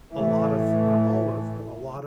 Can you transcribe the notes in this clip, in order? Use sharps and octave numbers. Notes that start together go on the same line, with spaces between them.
A2 E3 A3